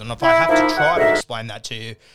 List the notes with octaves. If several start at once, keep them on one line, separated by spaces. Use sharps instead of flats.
E4
F3 A#3 D#4 E4
F#5
D2 G#2 G#4 A#4 E5